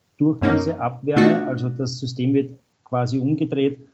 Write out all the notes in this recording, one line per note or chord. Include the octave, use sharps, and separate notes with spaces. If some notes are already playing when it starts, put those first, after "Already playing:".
F#2 B2 A#3 C#4 D#4
B2 A3 D4 D#4 F4 F#4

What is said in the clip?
durch diese Abwärme. Also das System wird quasi umgedreht.